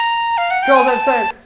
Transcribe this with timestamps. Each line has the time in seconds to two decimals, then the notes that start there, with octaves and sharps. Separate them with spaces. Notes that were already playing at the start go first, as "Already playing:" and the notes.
Already playing: A#5
0.38 F5
0.51 F#5
0.63 G5
0.76 G#5
0.88 A5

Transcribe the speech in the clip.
这要在在